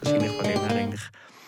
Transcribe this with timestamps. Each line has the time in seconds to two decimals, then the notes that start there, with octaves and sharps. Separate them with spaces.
0.06 D3
0.20 G#4
0.44 G#3
0.56 G4
0.69 A#3